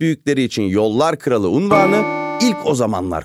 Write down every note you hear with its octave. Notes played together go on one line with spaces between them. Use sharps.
D#3 C#4 D4 F4 G5 D6 C#7